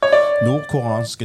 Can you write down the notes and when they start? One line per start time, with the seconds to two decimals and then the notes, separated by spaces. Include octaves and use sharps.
0.02 C#5
0.13 D5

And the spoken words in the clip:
nordkoreanske